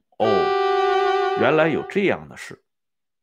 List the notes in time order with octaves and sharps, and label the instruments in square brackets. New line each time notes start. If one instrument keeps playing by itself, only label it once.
[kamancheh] F#4 G4